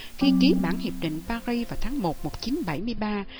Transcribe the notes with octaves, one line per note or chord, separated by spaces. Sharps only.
F#3 C4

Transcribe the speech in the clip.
khi ký bản Hiệp định Paris vào tháng 1 1973